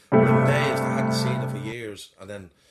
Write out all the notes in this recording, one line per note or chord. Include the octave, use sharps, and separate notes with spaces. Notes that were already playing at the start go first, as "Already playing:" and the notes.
G2 C3 A3